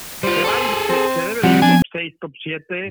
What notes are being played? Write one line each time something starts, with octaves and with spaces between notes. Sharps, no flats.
G3 F4 C5
G#4 A4
C4
F3 G3 C4 F#5
F3 B3 D4 G#5